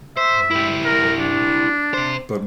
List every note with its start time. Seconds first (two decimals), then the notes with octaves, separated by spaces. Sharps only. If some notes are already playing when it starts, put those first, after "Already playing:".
0.17 C5 E5
0.51 E4 G4
0.85 A#4
1.19 D4
1.94 C3 C5